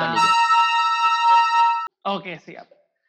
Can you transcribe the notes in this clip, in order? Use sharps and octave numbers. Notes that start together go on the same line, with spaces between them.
A#5 E6